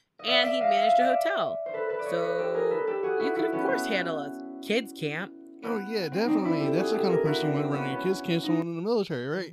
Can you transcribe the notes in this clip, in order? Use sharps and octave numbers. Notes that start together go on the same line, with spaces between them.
D#5
D5 E5
D5 E5
D#5 F5
E5
F5
D5 E5
C5
A4 B4
A4 B4
D5
C#5 D#5
B4 C#5
G4 A4
G#4 A#4
A4 B4
G4 A4
F#4 G#4
E4 F#4
E4 F#4
B3 C#4
B3
B3
C4
C4 D4 D#4
D4 E4
G4 A4
F#4 G#4
G4 A4
G#4 A#4
E4 F#4
C4 D4
C4 D4
B3 C#4
B3 C#4
D#4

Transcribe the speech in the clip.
and he'd managed a hotel. So you could, of course, handle a kids' camp. Oh yeah, definitely. That's the kind of person you want running a kids camp. Someone in the military, right?